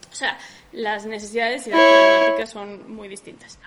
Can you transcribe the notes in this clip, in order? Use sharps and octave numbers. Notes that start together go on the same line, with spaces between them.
E4 C#5